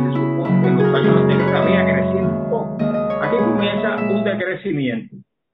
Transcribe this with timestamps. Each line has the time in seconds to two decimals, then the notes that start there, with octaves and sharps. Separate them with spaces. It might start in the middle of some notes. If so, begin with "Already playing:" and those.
Already playing: C#3 B3 C#4 F#4
0.15 E4
0.45 D#2 C#3 F#3 E4
0.64 F#4
0.79 G#4 A#4
0.95 A#4
1.03 F#2 C#3 G#3 G#4
1.31 A#4
1.39 B4
1.47 C#5
1.55 D#5
1.62 F#2 C#3 G#3 E5
2.21 D#2 D#3 G#3
2.79 D#2 D#3 G#3 D#5
2.94 D#5
3.10 C#5
3.23 B4
3.38 A#2 G#3 G#4
3.59 B4
3.77 E5
3.97 A#2 G#3 E5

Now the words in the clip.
se supone que en los años anteriores había crecido un poco. Aquí comienza un decrecimiento.